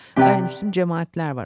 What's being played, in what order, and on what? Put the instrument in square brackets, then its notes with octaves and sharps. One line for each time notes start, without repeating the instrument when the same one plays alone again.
[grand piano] C3 [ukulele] G4 B4 D5 G5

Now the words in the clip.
Gayrimüslim cemaatler var.